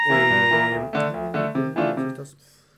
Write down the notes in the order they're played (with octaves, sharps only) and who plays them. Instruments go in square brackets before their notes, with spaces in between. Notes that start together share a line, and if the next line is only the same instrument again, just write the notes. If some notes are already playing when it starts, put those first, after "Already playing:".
Already playing: [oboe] A#5
[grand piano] E3 A#3 E4
G2
E3 A#3 E4
D2
D3 A3
D2
D3 A3
C3
E3 A3 D4 F4
C3